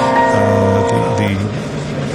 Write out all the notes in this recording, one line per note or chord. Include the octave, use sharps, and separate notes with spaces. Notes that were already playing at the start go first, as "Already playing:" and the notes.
Already playing: C3 G3 A#3 C6
A#5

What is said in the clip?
uh, the, the,